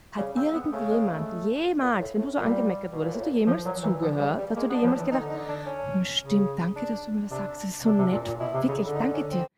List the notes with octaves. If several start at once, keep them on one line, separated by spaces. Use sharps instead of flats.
C#3 G3
C#3 C4
B3
C#3 A3
G#3
A3
A#2
A2
A2
A#2 G3
B2
A#2
A2
A#2
A2 F3
A#2 F#3
A#2 E3
B2 F3
C#3 G3
G3
G#3 A#3
B3
D4
F3 C#4
E3
D3 D#4
D#4
D4
C#4
C#3
D4
C3 D4
C3 D4
C3
A#2
A#2
B2 E4
C3
C#3
D3
D#4
C#4
C4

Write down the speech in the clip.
Hat irgendjemand jemals, wenn du so angemeckert wurdest, hast du jemals zugehört? Hast du dir jemals gedacht, hm, stimmt, danke, dass du mir das sagst, das ist so nett, wirklich, danke dir.